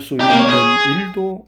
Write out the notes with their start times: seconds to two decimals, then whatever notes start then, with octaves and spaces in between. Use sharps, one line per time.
0.20 G4
0.30 A#3
0.39 C#5
0.48 G#4